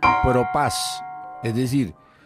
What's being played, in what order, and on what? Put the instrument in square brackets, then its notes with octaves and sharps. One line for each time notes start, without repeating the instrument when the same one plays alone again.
[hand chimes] F#5 C#6 F6 [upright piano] A#5 C6 D7